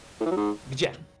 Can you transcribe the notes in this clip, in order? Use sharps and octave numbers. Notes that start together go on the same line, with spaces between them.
A2
E3
F#3
G#2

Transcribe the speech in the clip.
Gdzie?